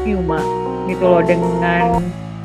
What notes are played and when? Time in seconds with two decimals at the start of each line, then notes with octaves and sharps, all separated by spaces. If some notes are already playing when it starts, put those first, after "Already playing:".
Already playing: F#4
0.28 A#4
0.66 C4
1.04 A3
1.42 A#4
1.80 A#3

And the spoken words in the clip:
you mak gitu loh dengan